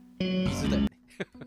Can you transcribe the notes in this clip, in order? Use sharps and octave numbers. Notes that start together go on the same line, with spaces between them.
F#3
F#1
C#2